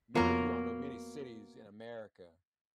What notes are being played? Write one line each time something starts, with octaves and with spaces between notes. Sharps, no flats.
F2 F3 A#3 B3 F#4 A#4 C#5